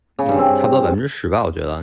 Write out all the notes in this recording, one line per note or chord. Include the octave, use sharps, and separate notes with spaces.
C#3
G2
C4